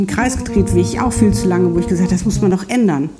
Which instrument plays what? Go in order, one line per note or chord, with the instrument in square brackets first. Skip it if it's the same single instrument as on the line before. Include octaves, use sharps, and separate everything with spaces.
[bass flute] D4
C#4
[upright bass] E2
[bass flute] C4
[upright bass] F2 [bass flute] B3
[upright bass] F#2 [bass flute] A#3
[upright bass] G2
G#2
G2
G2
G#2
A2
A#2
F#2
F2
B2
[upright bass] C#3 [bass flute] A3
[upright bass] C3 [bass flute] G#3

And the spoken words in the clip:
im Kreis gedreht, wie ich auch viel zu lange, wo ich gesagt, das muss man doch ändern.